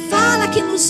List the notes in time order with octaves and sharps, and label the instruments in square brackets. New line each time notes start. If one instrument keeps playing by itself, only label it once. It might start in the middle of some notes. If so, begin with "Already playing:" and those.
[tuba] G2 [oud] D#3 C4 D#4 [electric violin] A5 E6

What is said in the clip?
fala que nos